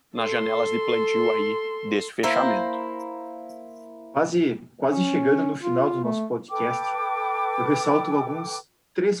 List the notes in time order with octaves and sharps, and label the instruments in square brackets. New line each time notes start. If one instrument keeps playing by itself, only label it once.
[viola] A4 C6
[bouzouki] A#3 E4 C5
[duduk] C#4
F4
A3
[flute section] A4 B4 G5 D6